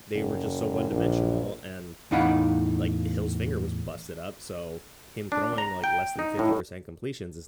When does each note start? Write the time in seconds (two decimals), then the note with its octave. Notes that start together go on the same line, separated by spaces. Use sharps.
0.14 F#1
0.90 A#1
2.11 E2 A2 D#4 F5 F#5 B5
5.32 D4
5.58 A#5
5.84 G5
6.19 D#4
6.39 A2